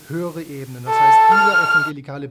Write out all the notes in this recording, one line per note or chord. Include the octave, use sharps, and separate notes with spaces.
A4
F6